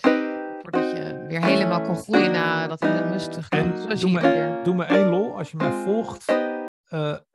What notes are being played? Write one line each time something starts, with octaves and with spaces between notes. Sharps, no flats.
C4 D#4 G4 B4 D#5
C4 D#4 F#4
E3 A3 C#4
D#3 G3 A#3 D4 F#4
E3 G3 B3 D#4
F#3 A#3 D#4 F#4
A#3 C#4 F4
D4 F#4 A#4 D5
G#3 C4 F4
B3 D#4 G4 C5 D#5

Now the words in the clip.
Voordat je weer helemaal kon groeien nadat Elon Musk terugkwam. En Zo zie je maar weer. doe me één lol. Als je mij volgt eh,